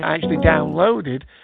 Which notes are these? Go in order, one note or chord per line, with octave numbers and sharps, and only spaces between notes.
F#2 B3
C#4
F#3 B3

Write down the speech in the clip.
I actually downloaded,